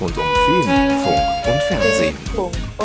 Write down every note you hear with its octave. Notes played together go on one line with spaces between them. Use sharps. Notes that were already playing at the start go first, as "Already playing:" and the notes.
B4
C#4
F5
D5
C#5